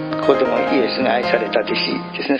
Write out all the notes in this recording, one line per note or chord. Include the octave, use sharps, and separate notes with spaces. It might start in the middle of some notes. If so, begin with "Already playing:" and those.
Already playing: D#3 C4
D#4
D#5
C4 G#4 C5
A#4 D#5
C4 C5 F5
D#5 G#5
G#3
G#3
F3 C5 F5
D#4
F3
F3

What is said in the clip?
ここでもイエスが愛された弟子ですね。